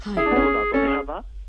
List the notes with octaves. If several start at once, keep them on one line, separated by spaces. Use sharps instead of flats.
E4 G#4
D4
B3
C#4
C#4 A4
G#4